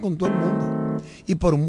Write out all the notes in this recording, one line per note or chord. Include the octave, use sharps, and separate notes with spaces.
D#3 F#3 A3 C4